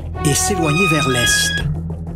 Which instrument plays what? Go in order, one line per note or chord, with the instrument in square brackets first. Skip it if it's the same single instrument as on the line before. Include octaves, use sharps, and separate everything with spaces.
[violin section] F#4
D#6
G#6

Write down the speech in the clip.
et s'éloigner vers l'est.